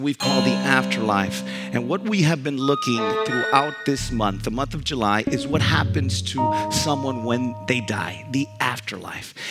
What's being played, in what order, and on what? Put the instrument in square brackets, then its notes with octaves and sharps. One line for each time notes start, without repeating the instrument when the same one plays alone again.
[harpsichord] C3 G3 G#5
[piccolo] D#6
[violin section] A3
[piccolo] F#6 [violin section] A#6
[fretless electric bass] D1
C#4
F#2 A2 F#3
[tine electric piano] G#2 D#5 A#5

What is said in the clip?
we've called The Afterlife. And what we have been looking throughout this month, the month of July, is what happens to someone when they die, the afterlife.